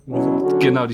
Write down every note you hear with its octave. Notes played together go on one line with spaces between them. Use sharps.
E2 B2 F#3 C#4 E4
D3 F#3 C#4 F#4 A4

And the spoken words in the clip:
Irgendwie so? Genau, die